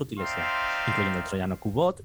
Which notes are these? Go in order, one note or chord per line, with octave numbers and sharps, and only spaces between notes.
C4 D#4 D5 E5 F5 C6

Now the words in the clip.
útiles ya, incluyendo el troyano Qbot